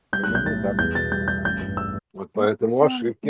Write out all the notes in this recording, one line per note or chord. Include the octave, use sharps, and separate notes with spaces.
G3 G6
F#6
B1
G6
A2 A6
G3
E2 G6
B2 A6
G3 G6
G3 G6
A1 G6
G2
E6